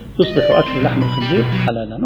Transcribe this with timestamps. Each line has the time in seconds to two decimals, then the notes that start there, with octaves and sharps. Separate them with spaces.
0.24 D#5
0.37 D5
0.52 C6
0.68 C4
0.80 B1
1.02 B5
1.21 G3
1.36 B2
1.52 F#3